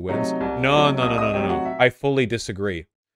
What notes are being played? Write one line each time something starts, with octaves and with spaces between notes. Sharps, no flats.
C3 F#3 A3 D#4
C2
C3 F#3 A3 D#4
C2 D#5 D#6
D#5 D#6
C3 F#3 A3 D#4 G4 G5
F#4 F#5
E5